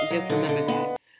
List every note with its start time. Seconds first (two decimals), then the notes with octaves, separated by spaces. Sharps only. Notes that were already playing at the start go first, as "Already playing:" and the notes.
Already playing: D#5 F5
0.11 F#3
0.30 D3
0.49 D3
0.68 B3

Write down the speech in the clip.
just remember that.